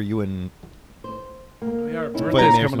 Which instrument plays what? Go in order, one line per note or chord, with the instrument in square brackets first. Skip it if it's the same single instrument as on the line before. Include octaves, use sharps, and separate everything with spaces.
[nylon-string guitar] C5
A#3
C#4 D#4 E4
[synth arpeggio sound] A#5